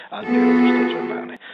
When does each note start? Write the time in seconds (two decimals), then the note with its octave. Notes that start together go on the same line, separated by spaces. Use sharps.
0.22 B3 F4 F#4 G#4 A4